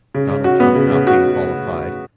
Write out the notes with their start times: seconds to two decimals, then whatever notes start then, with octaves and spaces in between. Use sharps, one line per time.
0.14 C#3
0.29 C#3
0.44 F#4
0.60 B3
0.75 C#3
0.91 C#3
1.07 F#4